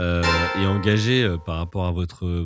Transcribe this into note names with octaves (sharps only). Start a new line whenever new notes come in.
A4 A#4 C5 G5 A5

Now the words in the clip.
et engagé, par rapport à votre,